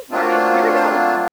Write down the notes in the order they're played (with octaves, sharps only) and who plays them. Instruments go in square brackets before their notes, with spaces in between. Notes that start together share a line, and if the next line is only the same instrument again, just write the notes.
[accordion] F#3 A3 A#3 C4 D4 F4